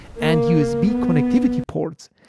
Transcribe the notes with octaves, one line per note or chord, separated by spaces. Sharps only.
A#3
B3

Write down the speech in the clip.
and USB connectivity ports.